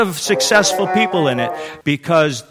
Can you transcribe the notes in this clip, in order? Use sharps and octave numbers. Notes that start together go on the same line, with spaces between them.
C#3
C3
C#3
D#3
G3
F#3
F3
F#3
G3
F#3
F3
D#3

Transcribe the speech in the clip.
of successful people in it because